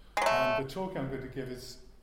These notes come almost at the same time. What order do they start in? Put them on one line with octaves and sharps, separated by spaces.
G#3 F#3 A3